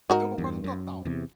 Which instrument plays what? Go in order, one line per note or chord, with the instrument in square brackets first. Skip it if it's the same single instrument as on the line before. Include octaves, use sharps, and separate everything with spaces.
[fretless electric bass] G#2 [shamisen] D#4 F#4 A#4
[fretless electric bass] E2 G2
F#2
E2 C3